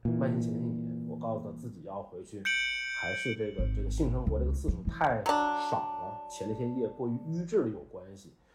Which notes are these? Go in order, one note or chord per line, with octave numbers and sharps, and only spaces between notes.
A#2 E3
G6 C#7 D7 F#7
G#1
C#2
F3
E3
F#3 D4